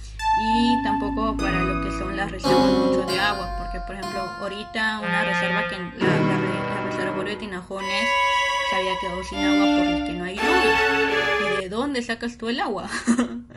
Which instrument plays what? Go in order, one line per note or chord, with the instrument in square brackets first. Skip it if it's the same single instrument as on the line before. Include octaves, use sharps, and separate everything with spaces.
[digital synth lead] A5
[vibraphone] B3 C#4
[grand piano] E3 [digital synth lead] D#6
[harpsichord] F#3 G3 C4 C#4
F4 G5
F4
[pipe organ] F3
[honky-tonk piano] G2 B2 D#3
[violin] C#5 B5
D4 F5
[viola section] C#4 A4 F#5 A5
G#4 D5